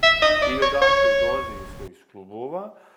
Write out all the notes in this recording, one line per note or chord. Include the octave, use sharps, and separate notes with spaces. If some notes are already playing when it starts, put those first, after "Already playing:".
E5
D#5
D5
C#5
C#5